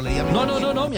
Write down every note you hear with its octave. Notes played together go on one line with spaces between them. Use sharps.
F#3 C#4
B3
A3 C#4
G#2
G#2